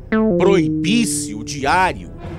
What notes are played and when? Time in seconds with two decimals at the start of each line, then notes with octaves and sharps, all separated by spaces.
0.12 A3
0.31 F3
0.58 D#3
0.86 D3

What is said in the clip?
proibisse o diário